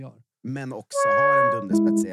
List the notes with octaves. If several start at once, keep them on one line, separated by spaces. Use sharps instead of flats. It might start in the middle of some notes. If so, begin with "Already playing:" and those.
C#5
G#3 E4